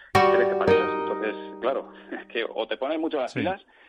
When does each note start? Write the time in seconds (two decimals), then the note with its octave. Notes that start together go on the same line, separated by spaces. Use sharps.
0.15 G3 F#4
0.68 D#4 A#4 D#5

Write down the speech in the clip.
Trece parejas. Entonces, claro, es que o te pones mucho las filas